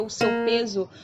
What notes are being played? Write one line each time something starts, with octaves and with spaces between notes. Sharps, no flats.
A#3